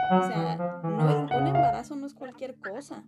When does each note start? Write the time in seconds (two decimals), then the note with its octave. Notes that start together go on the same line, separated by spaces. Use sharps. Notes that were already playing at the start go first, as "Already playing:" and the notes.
Already playing: F#5
0.11 F#3
0.35 E3
0.59 F3
0.83 E3
0.97 D#3
1.07 D3
1.31 C#3 F#5
1.55 F5